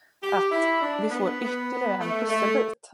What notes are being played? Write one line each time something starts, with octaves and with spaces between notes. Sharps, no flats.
G4
E4
D4
B3
B3
A3
A3